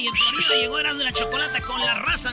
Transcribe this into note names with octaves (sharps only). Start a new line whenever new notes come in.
C6
D6
E6
A4 D5 F5 F6
A4 D5 F5 D6
A6
G6
E6
A#5
D5 G5 C6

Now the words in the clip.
y en Florida llegó Erasmo y la Chocolata con la Raza